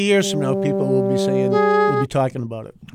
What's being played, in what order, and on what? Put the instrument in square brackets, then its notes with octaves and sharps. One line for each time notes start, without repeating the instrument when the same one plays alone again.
[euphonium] G3
[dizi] G#4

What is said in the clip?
years from now people will be saying will be talking about it.